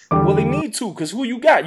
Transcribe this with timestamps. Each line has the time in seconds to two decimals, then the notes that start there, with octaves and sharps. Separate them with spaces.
0.11 E2 D3 G3 D6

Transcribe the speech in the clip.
Well, they need to because who you got?